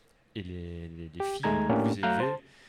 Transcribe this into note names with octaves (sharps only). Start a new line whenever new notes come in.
G4
D#2 G#3 A3 D#4 A#5 G#6
A2 A#3 C#4 D4 G4
F#3 A3 F5 A#5 F#6 G6
C5 A5